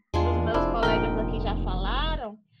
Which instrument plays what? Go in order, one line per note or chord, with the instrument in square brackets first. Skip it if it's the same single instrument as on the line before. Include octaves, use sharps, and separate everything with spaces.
[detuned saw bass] E2 [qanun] G#3 D4 F4
[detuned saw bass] F1 [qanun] C4 [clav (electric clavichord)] D4 E4
[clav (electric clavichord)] A#1 A#4 [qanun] D#4 G5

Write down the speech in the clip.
dos meus colegas aqui já falaram,